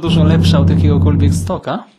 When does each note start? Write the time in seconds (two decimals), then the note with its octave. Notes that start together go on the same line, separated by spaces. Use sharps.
0.06 F1 F#2 E3 G3